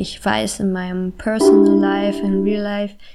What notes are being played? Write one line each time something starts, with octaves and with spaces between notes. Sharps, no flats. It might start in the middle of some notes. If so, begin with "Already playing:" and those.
D4 E4 F#4 G4 E5 B5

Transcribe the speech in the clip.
ich weiß in meinem Personal Life, in Real Life,